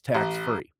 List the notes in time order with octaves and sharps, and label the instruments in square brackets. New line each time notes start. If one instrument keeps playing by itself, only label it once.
[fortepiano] A1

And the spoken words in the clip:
tax free.